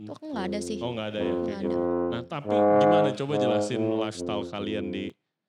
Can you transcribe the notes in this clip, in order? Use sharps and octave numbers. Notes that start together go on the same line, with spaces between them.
F2
F2
F2
G#2
G#2
A2
F2
F2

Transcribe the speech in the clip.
Itu aku gak ada sih. Oh nggak ada ya kayak Nggak gitu. Nah tapi gimana coba jelasin lifestyle kalian di